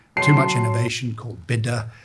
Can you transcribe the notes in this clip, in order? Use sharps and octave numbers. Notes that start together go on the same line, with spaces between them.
F#3 A5 C6 C7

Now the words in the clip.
Too much innovation called bid'ah,